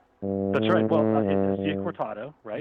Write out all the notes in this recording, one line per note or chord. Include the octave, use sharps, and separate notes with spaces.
G2
A2
A2
G2
G2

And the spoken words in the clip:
That's right. Well, uh, it, it's the Cortado, right?